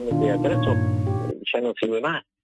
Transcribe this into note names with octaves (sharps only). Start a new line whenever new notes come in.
B2 D#3 D4 F4
B2
A#2 C#5
G2 A#3
G4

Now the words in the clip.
meses de atraso, ya no sirve más,